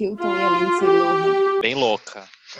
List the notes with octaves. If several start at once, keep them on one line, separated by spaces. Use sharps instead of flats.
F4
G4